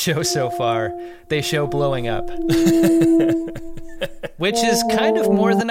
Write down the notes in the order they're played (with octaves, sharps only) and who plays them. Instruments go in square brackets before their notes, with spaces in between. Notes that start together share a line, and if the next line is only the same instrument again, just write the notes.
[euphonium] F4
F4
E4
A#3
A3
G3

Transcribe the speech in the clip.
show so far, they show blowing up, which is kind of more than